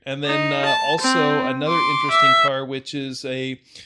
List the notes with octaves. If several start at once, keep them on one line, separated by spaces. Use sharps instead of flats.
D#4
A5
C4
C6 D6
E5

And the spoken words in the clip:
And then uh, also another interesting car, which is a